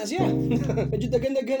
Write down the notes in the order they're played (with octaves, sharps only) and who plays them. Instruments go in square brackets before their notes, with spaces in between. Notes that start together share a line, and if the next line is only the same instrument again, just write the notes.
[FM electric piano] C2 C3 D#3 A#3